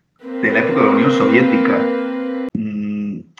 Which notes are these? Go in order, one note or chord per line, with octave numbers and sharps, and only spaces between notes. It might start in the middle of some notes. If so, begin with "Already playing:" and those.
A#3 C4 B4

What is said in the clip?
de la época de la Unión Soviética. Mm,